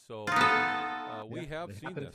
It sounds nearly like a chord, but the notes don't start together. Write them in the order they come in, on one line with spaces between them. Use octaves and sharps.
F4 D#4 B3 A4